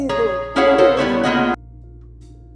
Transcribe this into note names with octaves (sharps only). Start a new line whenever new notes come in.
G#4 C#5 A#5
C#4 E4 G#4 C#5 F5 F#5
A4 A#4 C5
G3 B3 E4 C#5
A#3 B3 F4 G#4 D#5 F#5